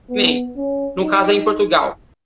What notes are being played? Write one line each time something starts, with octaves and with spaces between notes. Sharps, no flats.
B3
C#4
D#4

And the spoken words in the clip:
nem no caso aí em Portugal,